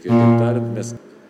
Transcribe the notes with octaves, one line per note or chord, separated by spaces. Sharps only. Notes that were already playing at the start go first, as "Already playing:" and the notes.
A#2